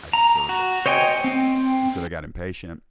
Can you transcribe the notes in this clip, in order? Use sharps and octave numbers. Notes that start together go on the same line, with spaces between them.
A#5
F#4
C5 C#5 D#5 G5 G#5
C4